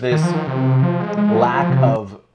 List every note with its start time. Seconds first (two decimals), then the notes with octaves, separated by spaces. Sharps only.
0.11 D#3
0.23 F3
0.35 D#3
0.47 C3
0.83 F3
1.00 G#3
1.17 G#3
1.35 F3
1.52 F3
1.70 C3